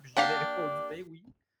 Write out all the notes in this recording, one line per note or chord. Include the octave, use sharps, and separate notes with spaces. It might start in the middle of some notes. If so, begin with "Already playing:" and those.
A#3 D4 G4 D5 F5 F#5